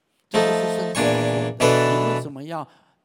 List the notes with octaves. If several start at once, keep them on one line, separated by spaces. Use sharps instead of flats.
F3 A3 D#4
E2 A#2 D4 G#5 C#6
B2 E3 B3 D4 A4 B4